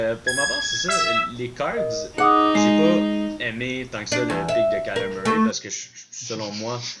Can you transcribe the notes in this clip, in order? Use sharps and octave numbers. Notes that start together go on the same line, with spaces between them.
G#6
E5
A#4 D#5
D#4 G#4 F#5 D6 D#6
G#3 C7
D4
E2
E5
A#4
A3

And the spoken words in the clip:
pour ma part, c'est ça. Les Cards, j'ai pas aimé tant que ça le pic de Kyler Murray parce que selon moi,